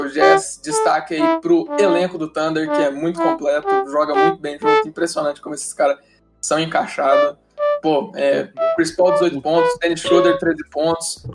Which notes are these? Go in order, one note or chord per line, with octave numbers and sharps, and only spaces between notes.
G4
A4
E4
D4
D4
E4
G4
G4
A4
D5
D5
E5
D5
B4
C#5